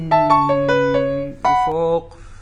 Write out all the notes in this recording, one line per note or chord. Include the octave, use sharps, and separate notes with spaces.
E5 A5
A5 C#6
C#5
B4
C#5
F#5 B5